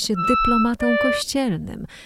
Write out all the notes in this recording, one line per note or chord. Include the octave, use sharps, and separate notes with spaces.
E6
D5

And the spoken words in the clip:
się dyplomatą kościelnym,